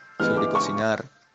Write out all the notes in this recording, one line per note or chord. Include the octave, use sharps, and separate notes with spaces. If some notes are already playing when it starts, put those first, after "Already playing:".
G2 E3 G#3 B3 F6
D6
C#6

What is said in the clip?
sobre cocinar,